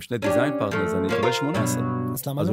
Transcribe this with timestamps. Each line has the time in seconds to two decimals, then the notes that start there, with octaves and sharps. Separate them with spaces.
0.22 C#4 D4 G4
0.71 F3 A3
1.09 F3 A#3 C#5
1.23 F4 A#4 C5
1.54 G2 B2 F#3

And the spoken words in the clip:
שני design partners, אני אקבל 18. אז למה אז לא?